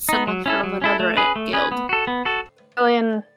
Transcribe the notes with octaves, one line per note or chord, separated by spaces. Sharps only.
B3 D#4
F#3
C#4 E4 A4
F#3
C#4 E4 A4
A3
C#4 G#4 B4
A3
C#4 G#4 B4
B3
F#4 A4
B3
F#4 A4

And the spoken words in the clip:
someone from another guild? Julian